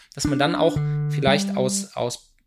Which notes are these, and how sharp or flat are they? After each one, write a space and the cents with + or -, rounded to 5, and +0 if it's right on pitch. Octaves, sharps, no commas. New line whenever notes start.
D4 +0
D3 +10
G3 +10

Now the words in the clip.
dass man dann auch vielleicht aus aus